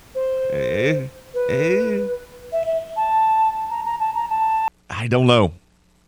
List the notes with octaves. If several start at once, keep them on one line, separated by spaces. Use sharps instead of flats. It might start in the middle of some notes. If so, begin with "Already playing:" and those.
C5
B4
E5
E5
A5
A#5
A#5
A5
A#5
A5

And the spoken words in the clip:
eh, eh, I don't know.